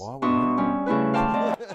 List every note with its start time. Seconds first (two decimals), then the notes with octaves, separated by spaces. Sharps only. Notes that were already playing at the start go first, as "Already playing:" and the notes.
0.22 B2 D4 E5 C6 C#6 D#6
0.57 G3 C#4
0.86 C#3 A3 E4 B4
1.14 F5 G5 A5 C6 D6
1.34 F2 D5 D#5